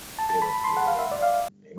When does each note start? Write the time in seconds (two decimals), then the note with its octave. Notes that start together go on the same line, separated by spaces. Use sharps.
0.19 A5
0.29 A5
0.42 B5
0.64 C6
0.77 F#5
0.87 F5
0.99 E5
1.11 D5
1.22 F5